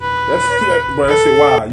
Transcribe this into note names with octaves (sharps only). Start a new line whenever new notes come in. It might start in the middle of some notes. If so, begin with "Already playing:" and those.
Already playing: B4
A4